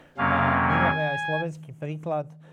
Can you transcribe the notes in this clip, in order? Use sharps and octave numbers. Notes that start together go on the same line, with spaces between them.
F2 C3 F#3 A#3 C#4 F5
G#5